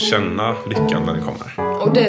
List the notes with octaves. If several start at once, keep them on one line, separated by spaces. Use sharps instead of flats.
A3 G#4
B4
D#2 D3 A3 A#4 B4 F#5
F#2 G#4 D5 F#5 B5
D#3 E3 A3 A#3 C4 C#4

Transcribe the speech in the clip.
känna lyckan när den kommer. Och det